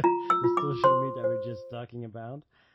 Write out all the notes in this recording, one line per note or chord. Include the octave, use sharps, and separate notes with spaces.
F4 A#5
E6
F4
D6
C5 C6
C5